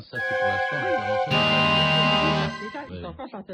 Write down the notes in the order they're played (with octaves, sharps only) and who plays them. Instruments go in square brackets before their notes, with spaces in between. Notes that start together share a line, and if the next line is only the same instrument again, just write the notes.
[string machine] C5 F#5 G5 [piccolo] G#6
[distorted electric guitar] D#2 [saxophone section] G3 G#3 [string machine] C6 G6 B6 [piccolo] F7